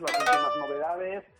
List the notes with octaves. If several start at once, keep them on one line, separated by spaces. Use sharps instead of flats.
E4
F5
D#5
B3
D5